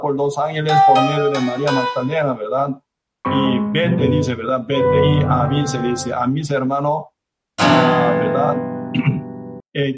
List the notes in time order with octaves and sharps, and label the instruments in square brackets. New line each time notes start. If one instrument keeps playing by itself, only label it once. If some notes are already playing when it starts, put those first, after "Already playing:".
[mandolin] G4
D#5
F#4
B4
[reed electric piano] G2 G#3 C4 B5 C#6
G#3
B2 F3 G3
F#2 B2 B4
[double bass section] F#1 B2 D3 [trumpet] B4
[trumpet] C4
[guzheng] G2 B2 E3 F#3 F4